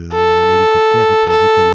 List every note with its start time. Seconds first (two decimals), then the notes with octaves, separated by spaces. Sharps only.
0.13 A4
1.29 A4